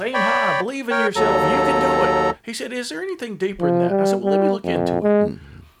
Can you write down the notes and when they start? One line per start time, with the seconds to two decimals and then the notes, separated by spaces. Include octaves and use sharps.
0.14 C#5 D5 G5 B5
0.91 A#4 C#5 G5
1.16 D#2 F#3 A4 A#5
3.60 F3
3.90 G3
4.24 G3
4.65 F2
5.02 G#3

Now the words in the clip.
aim high, believe in yourself, you can do it. He said, Is there anything deeper than that? I said, Well, let me look into it. Mm-hmm.